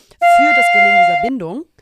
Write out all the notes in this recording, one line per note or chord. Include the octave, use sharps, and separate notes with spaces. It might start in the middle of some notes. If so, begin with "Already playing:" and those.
F5